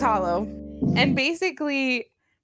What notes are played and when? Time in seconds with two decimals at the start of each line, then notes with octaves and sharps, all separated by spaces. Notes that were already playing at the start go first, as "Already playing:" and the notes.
Already playing: D2 G3 D4
0.82 G1 G2 D3 F3